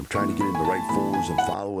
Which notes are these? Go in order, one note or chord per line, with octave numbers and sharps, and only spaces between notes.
A2 E3 B3 C#6
B5
G#5
A5
A2 E3 B3 B5
G#5
F#5